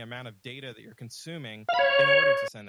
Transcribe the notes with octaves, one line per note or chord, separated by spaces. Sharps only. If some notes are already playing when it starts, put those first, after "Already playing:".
F5
B5
C#5